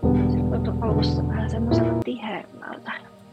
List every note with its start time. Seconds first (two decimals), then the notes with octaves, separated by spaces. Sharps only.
0.03 E1 E2 D3 G3 B3
0.87 E1 E2 D3
1.71 A#2 A#3 E4